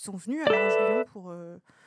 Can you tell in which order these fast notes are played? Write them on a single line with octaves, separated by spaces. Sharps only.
D5 A4 E5 B4